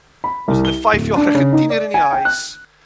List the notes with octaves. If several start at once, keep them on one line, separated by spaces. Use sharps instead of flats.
B5
C2
G7
D1
D4
C#3
D#4
D5
G#5
G5
F#6